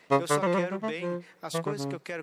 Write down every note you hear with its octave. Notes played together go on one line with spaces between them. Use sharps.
C#3
D3
G3
F3
G3
F3
G3
A3
F3
E3
D3
C#3